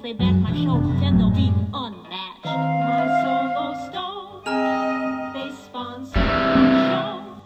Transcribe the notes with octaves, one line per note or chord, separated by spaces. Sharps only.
C2 F#2 F#3 G#3
B2 E3 C#4 D4
F#1 C3 B3 D4
F#2 C3
G#1 A2 F#3 A3
F#2 A2 D3 G#3
D#3 C4 D#5 F5 A#5
E5 F#5
C4 G#4 D#5 A#5 F6 F7
C3 E3 G3 G#3 E5
C4